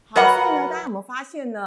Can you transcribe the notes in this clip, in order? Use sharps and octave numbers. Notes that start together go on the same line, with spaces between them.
F#3 A#4 B4 D#5 F#5